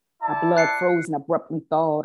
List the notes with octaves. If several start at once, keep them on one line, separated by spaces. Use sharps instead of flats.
E4 D5 A5
F#6 C7 C#7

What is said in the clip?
My blood frozen abruptly thawed.